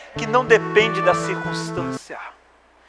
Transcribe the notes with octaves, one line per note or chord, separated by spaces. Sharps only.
D3 A3
A3
E3
F#4
E3 D5
A3
E3
B4
E3 A3
A3
C3